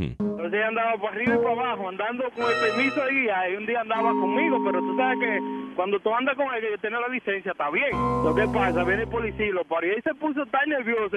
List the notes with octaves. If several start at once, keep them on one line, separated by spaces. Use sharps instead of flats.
G#3
A#3
B2 A#4 D#5 E6 F6 A#6
G#3 C4 G#4 A#5 C#6
C2 B3 C6 C7